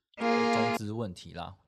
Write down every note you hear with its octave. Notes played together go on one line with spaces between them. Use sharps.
A#3 F4 G#4